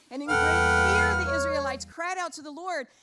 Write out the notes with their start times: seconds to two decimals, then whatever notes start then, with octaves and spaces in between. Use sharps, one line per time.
0.28 E2 G3 A#3 A4 B4 F#5 G5 F6
1.27 C#5